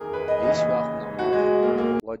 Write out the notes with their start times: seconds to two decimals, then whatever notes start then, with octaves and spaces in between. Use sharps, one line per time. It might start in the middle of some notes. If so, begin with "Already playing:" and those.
Already playing: F#1 E2 D#3 G#4 A#4
0.13 B4
0.28 D#5
0.42 D#2 C#3 E3 D#5
1.19 F#4
1.33 G#3
1.63 B1 A#2 A#3
1.78 A#3